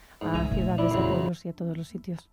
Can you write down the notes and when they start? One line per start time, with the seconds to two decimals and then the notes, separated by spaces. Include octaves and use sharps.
0.21 G#2
0.34 C2 E5 G#5 A#5
0.51 A#2 A3
0.78 D4 E4
0.91 F2 C#3 F#3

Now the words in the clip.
a ciudades, a pueblos y a todos los sitios.